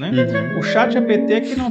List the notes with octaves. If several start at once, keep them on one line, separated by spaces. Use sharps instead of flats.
E3 C5
C#5
G#3
D5
A#3
C#4